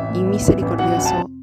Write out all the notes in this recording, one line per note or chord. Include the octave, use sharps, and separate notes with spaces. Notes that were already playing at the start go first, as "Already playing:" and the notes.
Already playing: A1 E3 E5
A2
B3
E3
A1
F#3 F#5
D2
A5